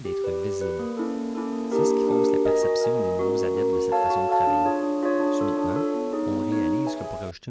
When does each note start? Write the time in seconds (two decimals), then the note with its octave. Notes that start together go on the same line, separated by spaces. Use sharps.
0.05 G4
0.24 B4 D5
0.42 G4
0.61 B4 D5
0.79 A#3
0.97 C#4 E4 A4
1.17 A#3
1.35 C#4 E4 A4
1.53 A#3
1.71 D4 G4 A#4
1.89 A#3
2.08 D4 G4 A#4
2.26 F#4
2.45 A#4 D#5 G#5
2.63 F#4
2.81 A#4 D#5 G#5
2.99 A3
3.19 C#4 F#4 A#4
3.37 A3
3.55 C#4 F#4 A#4
3.73 F#4
3.92 A4 C#5 F5 A5
4.10 F#4
4.29 A4 C#5 F5 A5
4.47 D4
4.65 F4 G#4 C#5
4.83 D4
5.03 F4 G#4 C#5
5.20 D4
5.39 F4 A4 C#5
5.57 D4
5.75 F4 A4 C#5
5.94 B3
6.13 D#4 G#4 C#5
6.31 B3
6.49 D#4 G#4 C#5
6.67 G#4
6.85 B4 E5 G#5
7.04 G#4